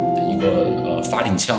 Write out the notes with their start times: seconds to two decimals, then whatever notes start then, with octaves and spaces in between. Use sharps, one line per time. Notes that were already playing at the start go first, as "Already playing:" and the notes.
Already playing: E2 C3 F3 F5
0.28 C2
0.65 B2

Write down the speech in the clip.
的一个呃发令枪。